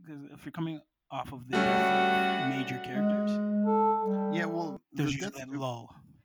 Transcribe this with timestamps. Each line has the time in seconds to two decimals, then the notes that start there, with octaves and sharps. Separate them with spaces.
1.53 G3 A3 C#4 F#4
2.94 G#3
3.66 A4
4.03 G3